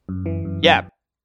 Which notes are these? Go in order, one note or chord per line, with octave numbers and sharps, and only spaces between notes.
F#2
E3
F#2
F#2